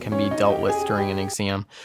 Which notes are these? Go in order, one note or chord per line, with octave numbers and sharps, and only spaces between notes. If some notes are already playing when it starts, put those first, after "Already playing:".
Already playing: E2 B2
C#4 C#5
C#5
D#4 D#5
G4 G5
G#4 G#5
G4 G5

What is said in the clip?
can be dealt with during an exam.